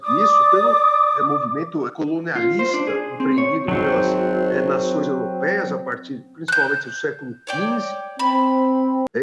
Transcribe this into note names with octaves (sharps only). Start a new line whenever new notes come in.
D5 D6 D#6
F4
C5
D4
G#4
C4
C#5
G#1 F#3 C4
F#6 G6
C#5 D5 G5
C4 B5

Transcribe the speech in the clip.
que isso, pelo é, movimento colonialista empreendido pelas é, nações europeias, a partir principalmente do século XV, é,